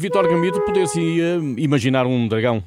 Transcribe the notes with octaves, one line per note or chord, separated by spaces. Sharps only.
B4
G#4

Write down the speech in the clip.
Vitor Gamito, poder-se imaginar um dragão.